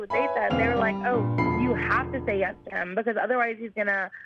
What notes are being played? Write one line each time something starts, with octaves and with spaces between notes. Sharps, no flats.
B4 C#5 E5 G#5 B5
E1 E2 C4 F5 F7
G3
G2 A#2
E1 D3 F3 B5 C7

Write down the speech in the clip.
what they said. They were like, "Oh, you have to say yes to him because otherwise he's gonna